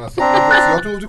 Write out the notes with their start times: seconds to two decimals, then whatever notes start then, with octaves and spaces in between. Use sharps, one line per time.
0.20 C4 D4 A#5
0.51 F#6 A6